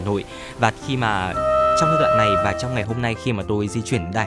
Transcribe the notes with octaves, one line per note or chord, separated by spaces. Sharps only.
D#5 E6